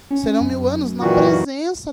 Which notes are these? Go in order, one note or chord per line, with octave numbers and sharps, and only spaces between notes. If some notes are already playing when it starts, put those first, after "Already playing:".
C#4
F#2
A#2 D#3 E3 F#4